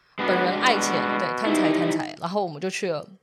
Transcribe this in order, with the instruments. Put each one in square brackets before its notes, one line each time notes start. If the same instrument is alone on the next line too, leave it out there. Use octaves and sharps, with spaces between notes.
[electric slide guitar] G#3 D4 F#4 [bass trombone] B3
[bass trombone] B2
[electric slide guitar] G3 E4 [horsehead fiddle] D#4